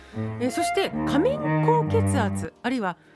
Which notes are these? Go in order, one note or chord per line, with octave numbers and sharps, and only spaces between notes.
A2
F5
D#2
D#3
G2